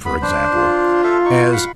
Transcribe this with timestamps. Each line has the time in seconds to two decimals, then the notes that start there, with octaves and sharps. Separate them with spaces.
0.05 B3 B5
0.22 D4 C5
0.54 F4
1.03 A4 E5 F5
1.25 D#4 C#6
1.52 F5 F#5 B5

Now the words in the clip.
for example, as